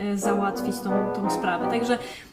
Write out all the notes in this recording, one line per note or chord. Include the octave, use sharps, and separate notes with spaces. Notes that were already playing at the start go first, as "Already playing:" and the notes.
G3 A#3 C#4 F4 G#4
A#2 G3 B3
B2 G#3 B3 D4
F3 G#3 C4 D#4
B2 F#3 B3 D#4 G4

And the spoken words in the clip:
E, załatwić tą, tą sprawę. Także